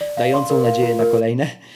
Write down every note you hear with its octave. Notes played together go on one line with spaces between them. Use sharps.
D5
F5
C6
A#4
F5
F4
A#4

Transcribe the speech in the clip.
dającą nadzieję na kolejne.